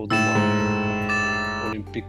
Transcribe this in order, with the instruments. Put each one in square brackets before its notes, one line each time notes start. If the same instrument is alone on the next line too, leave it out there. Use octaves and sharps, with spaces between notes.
[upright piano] A2 [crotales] E6 A6 E7
[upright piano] G#2
[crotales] D6 A6 E7